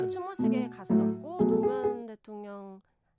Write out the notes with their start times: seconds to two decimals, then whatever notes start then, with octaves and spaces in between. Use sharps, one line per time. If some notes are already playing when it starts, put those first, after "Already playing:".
Already playing: F#4
0.39 B2 A3
0.89 A2 F#3 A3
1.39 B2 F#3 A3 G#4
1.51 A4
1.63 G#4
1.83 G#4